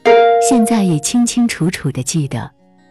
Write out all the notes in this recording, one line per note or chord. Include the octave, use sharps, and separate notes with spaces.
A#4 F5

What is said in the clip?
现在也清清楚楚地记得。